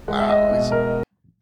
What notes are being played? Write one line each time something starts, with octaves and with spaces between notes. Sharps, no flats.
G#3 F#5
E5
D#5
B2
A#4